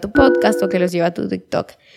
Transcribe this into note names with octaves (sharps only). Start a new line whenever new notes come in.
D4 F4 B4 F#6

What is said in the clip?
tu podcast o que los lleve a tu TikTok.